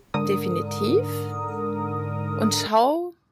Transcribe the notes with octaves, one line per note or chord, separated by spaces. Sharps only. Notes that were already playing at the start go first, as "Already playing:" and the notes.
G#2 D3 A#4 D#6